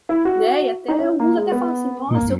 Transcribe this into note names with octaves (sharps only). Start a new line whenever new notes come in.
E4
F#4
D#4
C#4
A#3
G#3
B3
A#3